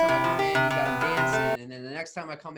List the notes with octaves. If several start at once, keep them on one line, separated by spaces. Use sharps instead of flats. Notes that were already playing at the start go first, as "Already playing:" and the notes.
Already playing: E4
C3
F3
G4
C3
C3
B3
E2
C3
A3